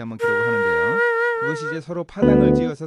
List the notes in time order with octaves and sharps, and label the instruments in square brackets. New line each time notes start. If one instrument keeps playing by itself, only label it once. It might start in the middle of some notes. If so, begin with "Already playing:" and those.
[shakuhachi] A#4
[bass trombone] D2 [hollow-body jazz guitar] B3